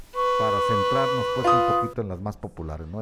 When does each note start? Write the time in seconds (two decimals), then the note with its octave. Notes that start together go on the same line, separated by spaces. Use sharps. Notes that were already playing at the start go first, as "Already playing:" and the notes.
0.16 B4 C#6
1.44 F4 D#6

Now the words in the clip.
para centrarnos pues un poquito en las más populares, ¿no?